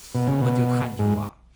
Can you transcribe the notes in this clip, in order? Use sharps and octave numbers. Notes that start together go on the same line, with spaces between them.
B2
C#3
B2
G#2